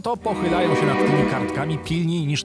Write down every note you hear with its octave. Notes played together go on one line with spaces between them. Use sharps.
G3 A#3 D#4 F#4 G4 B4